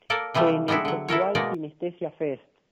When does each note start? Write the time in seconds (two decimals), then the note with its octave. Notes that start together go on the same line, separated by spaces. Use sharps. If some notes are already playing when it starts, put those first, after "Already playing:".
0.10 A#3 A4 A#4 D5
0.34 C3 E3 F3 G3 A3
0.68 G3 G#3 B3 D4 E4
0.85 D3 F#3
1.08 E4 A4 A#4 C#5
1.35 B2 G#3 A#3 F#4 D5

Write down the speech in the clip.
En el Festival Sinestesia Fest.